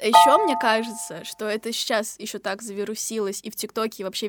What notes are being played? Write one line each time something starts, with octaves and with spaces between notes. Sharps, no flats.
F5 A5 D#6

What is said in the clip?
А еще мне кажется, что это сейчас еще так завирусилось и в ТикТоке, и вообще